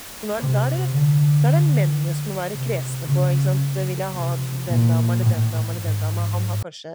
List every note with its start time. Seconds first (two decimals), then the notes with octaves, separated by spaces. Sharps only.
0.37 C3
0.91 D3
2.52 C3
3.06 C#3
4.13 C3
4.66 A#2
5.19 A2
5.73 G#2